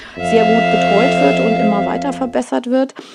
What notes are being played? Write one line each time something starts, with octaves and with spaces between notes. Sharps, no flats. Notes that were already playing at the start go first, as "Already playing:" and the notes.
F2 E5 F5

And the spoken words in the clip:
sehr gut betreut wird und immer weiter verbessert wird.